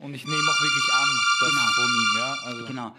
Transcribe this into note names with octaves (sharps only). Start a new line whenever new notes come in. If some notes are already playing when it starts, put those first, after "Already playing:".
D6 F6